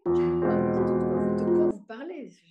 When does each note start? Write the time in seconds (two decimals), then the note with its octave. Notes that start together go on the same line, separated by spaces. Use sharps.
0.06 E2 F4
0.42 B2 G#3 C4
0.77 E2 F#4
1.12 B2 G#3 C4
1.48 F4